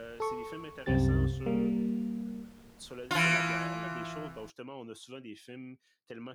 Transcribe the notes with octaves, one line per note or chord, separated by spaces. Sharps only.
A4 C#6
C2 F#2 C4 G4 A6
G3 A#3
E3 F4